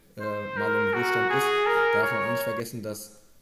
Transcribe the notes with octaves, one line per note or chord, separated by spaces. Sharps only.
C5
A#4
F#4
G#4
A#4
C#5